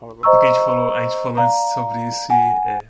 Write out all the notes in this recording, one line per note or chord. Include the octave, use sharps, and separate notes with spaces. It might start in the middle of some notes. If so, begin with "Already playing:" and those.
C5 D#5 A#5 C#6 E6
D5 F5 A#5
F#5 G#5